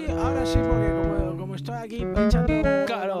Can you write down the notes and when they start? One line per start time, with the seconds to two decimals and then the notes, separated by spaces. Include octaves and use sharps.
0.07 E2 E3
0.23 F#2
0.39 G#2
0.55 A2
0.71 B2
0.87 C#3
1.04 D#3
1.19 C#3
1.99 D#3 F#3
2.16 G#3 A3
2.32 E3 B3
2.48 D#3 D#4
2.63 E3 C#4